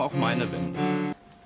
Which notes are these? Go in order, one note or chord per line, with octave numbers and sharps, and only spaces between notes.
C#3 F3
D3 F#3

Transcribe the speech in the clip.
auch meine Wende.